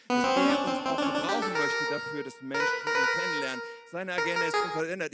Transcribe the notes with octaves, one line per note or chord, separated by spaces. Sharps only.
B3
C4
C#4
D4
C4
C4
D4
C#4
D4
G4
A4
A#4
A#4
B4
A#4
B4
A#4
A#4
A#4
G#4